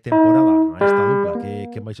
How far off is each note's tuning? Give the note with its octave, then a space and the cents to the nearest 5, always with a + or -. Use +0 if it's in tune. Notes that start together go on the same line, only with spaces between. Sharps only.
D#4 +45
G3 +35
A#3 +35